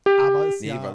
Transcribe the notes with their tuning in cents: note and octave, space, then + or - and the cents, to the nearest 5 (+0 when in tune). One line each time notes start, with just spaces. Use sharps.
G4 +15